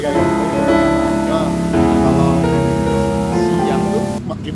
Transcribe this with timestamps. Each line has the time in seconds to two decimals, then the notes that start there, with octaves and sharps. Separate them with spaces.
0.03 D4
0.14 C#2 C#3 F3 E4
0.53 C#4
0.60 D4
0.68 E4
1.73 E2 C#3 E3
2.44 A#4
2.52 C#5
2.86 A#4
2.93 C#5
3.32 A2 F3 F4
3.59 G4
3.85 D5